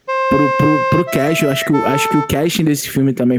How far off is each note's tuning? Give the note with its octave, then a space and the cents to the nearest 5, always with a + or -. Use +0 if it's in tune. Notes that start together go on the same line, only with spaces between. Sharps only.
C5 +20
E5 +5
A4 +15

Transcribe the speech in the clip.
pro, pro, pro cast, eu acho que, o- acho que o casting desse filme também